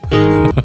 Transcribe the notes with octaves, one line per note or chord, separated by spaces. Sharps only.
D#3 G#3 D#4 A#4